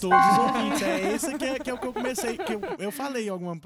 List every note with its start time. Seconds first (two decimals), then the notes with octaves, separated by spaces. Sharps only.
0.11 F#5 G5 C6 C#6 C7